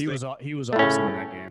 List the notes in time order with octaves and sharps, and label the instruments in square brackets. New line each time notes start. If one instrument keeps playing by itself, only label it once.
[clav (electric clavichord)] A3
A2
C#4
C#3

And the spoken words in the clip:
He things, was he was awesome in that game.